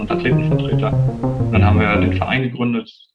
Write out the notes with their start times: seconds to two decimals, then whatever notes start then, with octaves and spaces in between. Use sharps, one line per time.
0.10 F3
0.32 D#3
0.51 C#3
0.72 C#3
0.93 C3
1.08 A#2
1.23 C3
1.40 A#2
1.55 F#2
1.75 F2
1.95 F#2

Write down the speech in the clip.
und Athletenvertreter. Und dann haben wir den Verein gegründet,